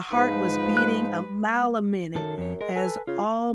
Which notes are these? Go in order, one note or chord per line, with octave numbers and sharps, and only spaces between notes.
G#2 F3 G#3 D#4 B4
F#6
F#2 D#3 A4
F2 C#5
G#3 A#4
A4 B4 G#5
C#3 F4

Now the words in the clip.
heart was beating a mile a minute as all